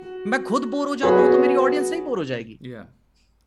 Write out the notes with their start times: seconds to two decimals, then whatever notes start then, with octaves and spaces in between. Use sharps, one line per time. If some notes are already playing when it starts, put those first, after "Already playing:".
Already playing: F#4
1.02 F#3 B3 F#4 G#4 B4 C#5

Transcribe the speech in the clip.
मैं खुद बोर हो जाता हूँ तो मेरी ऑडियंस नहीं बोर हो जाएगी yeah.